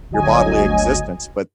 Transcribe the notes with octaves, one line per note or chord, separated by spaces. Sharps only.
G1 D2 F#3 D#5 G#5